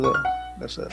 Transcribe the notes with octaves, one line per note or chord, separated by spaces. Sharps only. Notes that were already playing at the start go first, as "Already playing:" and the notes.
C#6
F6
F#5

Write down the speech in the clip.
da, dessa,